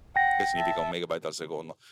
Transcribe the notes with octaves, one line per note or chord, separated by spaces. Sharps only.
F#5 G5 A#6
E5 A5